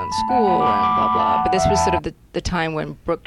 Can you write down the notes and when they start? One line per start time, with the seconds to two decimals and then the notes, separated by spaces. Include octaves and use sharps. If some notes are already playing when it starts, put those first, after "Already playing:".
Already playing: F#2 B5
0.12 A5
0.18 A3
0.29 F#5
0.42 A3
0.48 B5
0.60 D6
0.65 F#2 B5
0.83 D6
0.89 A3
1.01 B5
1.14 F#2 A5
1.37 E3 F#5
1.57 E5
1.62 E2
1.70 A5
1.75 B5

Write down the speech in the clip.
in school and blah blah." But this was sort of the the time when Brooke